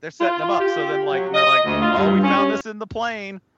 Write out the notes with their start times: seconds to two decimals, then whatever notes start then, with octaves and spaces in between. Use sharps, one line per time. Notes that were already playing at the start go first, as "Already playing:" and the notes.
0.19 F4
0.60 G4
1.12 F#3
1.34 D#5
1.66 D2
1.81 F4
1.97 G2
2.22 C#4